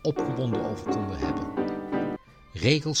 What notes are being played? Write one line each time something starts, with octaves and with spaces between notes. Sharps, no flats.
A2 F3 A#3 D4 F#4
A2 F3 A#3 D4 F#4
G2 D#3 G#3 C#4 F#4
G2 D#3 G#3 C#4 F#4
D3 G3 B3 D#4 G4
D3 G3 B3 D#4 G4